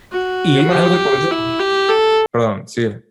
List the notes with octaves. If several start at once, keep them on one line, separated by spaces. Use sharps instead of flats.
F#4
G4
E4
G4
A4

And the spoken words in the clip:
Y yo en Banorte algo... por eso. Perdón, sí.